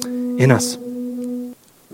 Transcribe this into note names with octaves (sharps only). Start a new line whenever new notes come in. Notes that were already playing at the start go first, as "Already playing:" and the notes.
Already playing: B3
B3
B3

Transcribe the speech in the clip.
in us.